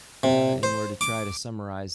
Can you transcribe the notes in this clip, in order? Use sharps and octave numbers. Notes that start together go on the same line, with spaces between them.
C3
C5
D6